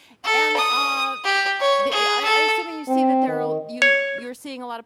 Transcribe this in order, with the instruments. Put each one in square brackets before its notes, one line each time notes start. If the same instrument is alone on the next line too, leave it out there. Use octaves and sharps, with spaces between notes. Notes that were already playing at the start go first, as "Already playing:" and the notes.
[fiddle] A4
D#6
G4
C#5
G#4
A4
[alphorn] C4
D#3
[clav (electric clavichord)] C#5